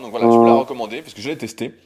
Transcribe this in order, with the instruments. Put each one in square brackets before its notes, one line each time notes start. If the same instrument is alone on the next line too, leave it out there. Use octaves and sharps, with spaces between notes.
[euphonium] A#2